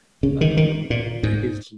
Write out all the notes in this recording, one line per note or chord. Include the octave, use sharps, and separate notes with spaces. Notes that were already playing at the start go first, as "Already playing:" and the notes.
C#3
D#3
D#3
A#2
G#2